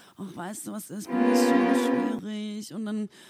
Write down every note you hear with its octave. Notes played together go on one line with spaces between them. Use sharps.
A#3 B3 C#4 F4 G4 B4